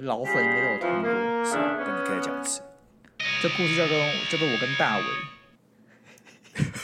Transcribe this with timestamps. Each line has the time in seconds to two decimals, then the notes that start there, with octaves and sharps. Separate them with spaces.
0.24 G3 C#4 F4 G4 G#4
0.80 F2 E3 F3
1.03 A#3
1.51 E2 C#3 A3 D4 E5
1.78 B3 C#4
3.20 C#5 D#5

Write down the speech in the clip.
老粉应该都有听过。是，但你可以再讲一次。这故事叫跟叫做我跟大伟。